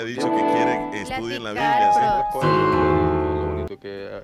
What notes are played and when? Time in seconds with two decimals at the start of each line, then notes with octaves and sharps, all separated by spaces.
0.18 E3 A3 B3 D4 E4
1.58 D#5 G#5
2.41 G#1 E4 F#4 C5 C6
2.72 E2 A3